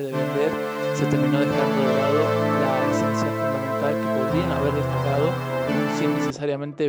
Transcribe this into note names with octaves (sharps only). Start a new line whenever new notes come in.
D3 A3 D4 C5
C5
A2 E3 A3 D4 A4 D5
C5 E5
C5 E5
A2 A3 E4 C5 E5
E2 C3 E3 C5
C5
C3 E3 A3 D4 A4 D5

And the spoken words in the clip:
de vender, se terminó dejando de lado la esencia fundamental que podrían haber destacado mm, sin necesariamente